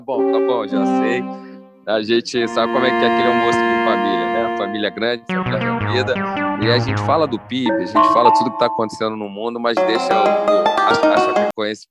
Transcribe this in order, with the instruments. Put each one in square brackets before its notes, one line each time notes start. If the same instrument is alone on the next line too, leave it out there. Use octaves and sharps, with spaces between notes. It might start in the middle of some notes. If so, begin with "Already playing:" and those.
[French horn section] C#4 G4
G3 C4
[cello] A#3 F4
[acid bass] F#3
B2
A#3
G#2
G3
D4
A#2
G#2
[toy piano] E4 C#5
D#4 E5 C6 C#6
A5
[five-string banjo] F#3
C4
G3
G#3
D#5
A5
G4
A#4
D#4
F#4
G#3